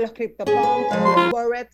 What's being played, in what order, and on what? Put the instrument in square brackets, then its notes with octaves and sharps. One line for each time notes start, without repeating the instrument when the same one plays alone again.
[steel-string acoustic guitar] C#4 G#4
B4
[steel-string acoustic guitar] F3 F5 [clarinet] G#3
[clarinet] C6
F4